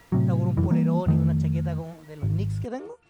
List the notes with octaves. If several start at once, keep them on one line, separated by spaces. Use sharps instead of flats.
A2 C3 F#3
F1 F#2 E3
E3 G3 A#3
F2 D#3 A3
G#1